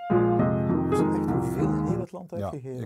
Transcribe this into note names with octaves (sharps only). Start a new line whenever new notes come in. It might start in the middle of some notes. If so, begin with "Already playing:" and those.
Already playing: F5
A#1 A#2 F3 G#3
F2 C3 F3 G#3 D#5
F2 C3 D#3
G#4
F2 D#3 G#3 A#4
C2 C3 F3
D#2 D#3 G#3
A#2 F3